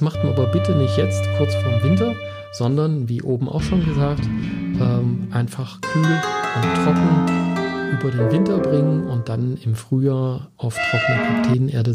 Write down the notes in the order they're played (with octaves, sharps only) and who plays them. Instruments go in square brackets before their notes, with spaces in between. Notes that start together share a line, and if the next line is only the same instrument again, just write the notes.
[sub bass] G2 [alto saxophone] D5
[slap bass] D2 D#3 E3 A3
F1 D2
A2 D#3 A3
F3 G3 C#4
A2 F#3 G3
[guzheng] C5
F#4
G#4
E5
F2
D#4
E5
G4
[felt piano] E4 A4 C#5
C4 G4
[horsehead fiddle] E5 F5
G#3 A#3